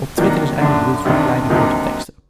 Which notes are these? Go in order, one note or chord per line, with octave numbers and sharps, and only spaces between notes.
C3 D#3 F#3 A#3 D4
F#2 D3 A3 D4
D2 C3 D#3 A3 D4
D2 C3 F#3 A#3 D#4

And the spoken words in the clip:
Op Twitter is eigenlijk bedoeld voor kleine, korte teksten.